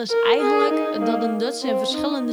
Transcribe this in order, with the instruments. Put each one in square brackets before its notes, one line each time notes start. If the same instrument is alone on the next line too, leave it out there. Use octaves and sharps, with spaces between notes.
[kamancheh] A#4
G#4
D#4
A#3
C4
D#4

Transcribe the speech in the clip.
is eigenlijk dat een Duits in verschillende